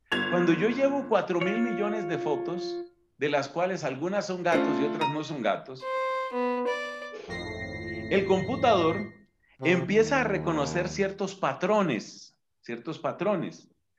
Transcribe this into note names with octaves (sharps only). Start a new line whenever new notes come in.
G1 G#6 F7
F4 C#5
A3 C#4 D4 F4 C5
A#5 D#7
C5
B3
D5
G#1 F2 A2 A#6 C7
C3
D#2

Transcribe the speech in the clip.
Cuando yo llevo cuatro mil millones de fotos, de las cuales algunas son gatos y otras no son gatos, el computador empieza a reconocer ciertos patrones, ciertos patrones.